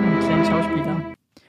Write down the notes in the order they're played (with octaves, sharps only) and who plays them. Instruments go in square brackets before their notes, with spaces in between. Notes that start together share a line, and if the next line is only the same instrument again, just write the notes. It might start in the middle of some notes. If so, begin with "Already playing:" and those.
Already playing: [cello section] E2 C3 G#3 E4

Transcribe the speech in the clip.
Einen kleinen Schauspieler. Ja.